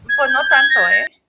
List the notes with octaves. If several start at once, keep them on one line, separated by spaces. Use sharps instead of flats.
G#6
G6
G#6
A#6
A#6